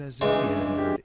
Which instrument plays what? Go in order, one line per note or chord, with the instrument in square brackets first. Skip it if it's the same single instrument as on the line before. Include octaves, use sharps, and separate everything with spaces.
[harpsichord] C#2 C#3 E3 G#3 [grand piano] D4
[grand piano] C#4
D4
G4